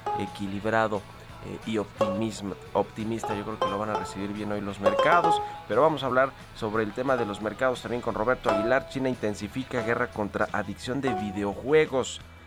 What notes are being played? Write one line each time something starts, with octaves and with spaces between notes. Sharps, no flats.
G#4
C#5
G#4
A4
C5
A4
C#5
C5
A4
G#4
G#4
E4
E4
F#4